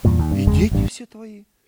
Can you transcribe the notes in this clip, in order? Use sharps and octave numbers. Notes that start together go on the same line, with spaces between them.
E2 G2 A#2
D#2
G2
F#1 E2 C#3 G#3
A1 G2